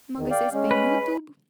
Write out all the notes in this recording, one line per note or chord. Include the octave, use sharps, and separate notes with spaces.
E2 D#3
D5 F5 G5
G#3 C#4
B4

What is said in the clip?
Mă găsesc pe YouTube,